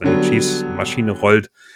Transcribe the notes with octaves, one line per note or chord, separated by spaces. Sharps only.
D3 F#3 G3 B3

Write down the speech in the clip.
Wenn die Chiefs Maschine rollt,